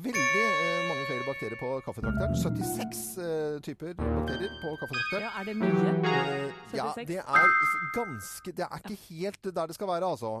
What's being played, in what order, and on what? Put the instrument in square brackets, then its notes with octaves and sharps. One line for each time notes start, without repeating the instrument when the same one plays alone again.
[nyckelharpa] C#5 [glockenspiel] A6 C#7 D7
[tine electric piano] G1 C2 C3 G#3 A3 F6
D#2 E5
B2 E3 F#3 A3 A#3 C#4
A#2 D#4
F4 F#5
A3
[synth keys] D#2 A#2
G6
D#6 G6 G#6 D#7
C#7
E3 F#3 G4
F#4 G#4 F5 A#5
[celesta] D#6 E6 G6 C7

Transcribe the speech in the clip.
Veldig uh, mange flere bakterier på kaffetrakteren. 76 uh, typer bakterier på kaffetrakteren. Ja, er det mye? 76? ja, det er ja. ganske Det er ikke helt der det skal være, altså.